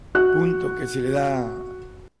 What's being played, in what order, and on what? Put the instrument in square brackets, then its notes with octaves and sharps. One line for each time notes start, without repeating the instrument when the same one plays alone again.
[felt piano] F#4 F#6